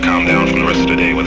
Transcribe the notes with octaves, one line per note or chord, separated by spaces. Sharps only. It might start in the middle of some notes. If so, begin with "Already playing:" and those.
Already playing: F2 C#5
E3 G3 C5
F2 A#4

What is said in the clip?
calm down from the rest of the day? Would